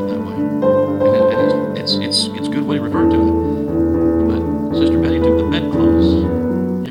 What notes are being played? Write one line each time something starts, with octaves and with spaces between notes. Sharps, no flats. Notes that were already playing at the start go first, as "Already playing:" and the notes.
Already playing: G2 B4
A3
D3
G2 C5
G2
C5
A3
C5
C5
D3 B4
G2
G2
A3
D3
G2
E2 A4
A3
D3
E2
E2
A3
D3
E2
E2
A3 B4
D3
E2
F#2
B3
F#3